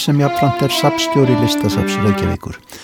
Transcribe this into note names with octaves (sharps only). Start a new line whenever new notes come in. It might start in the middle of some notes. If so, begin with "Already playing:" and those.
F4
E4
D4
G3